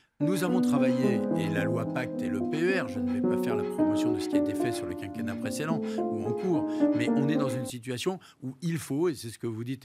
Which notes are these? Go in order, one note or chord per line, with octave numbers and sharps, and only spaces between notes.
D4
B3
C4
G#3
E3
C4
D#4
B3
F4
C4
B3
F#3
G#4
D#4
F#4
D4
F4
D4
A#2
C4
A3
F4
G#4
D#4
D4
A#3
C4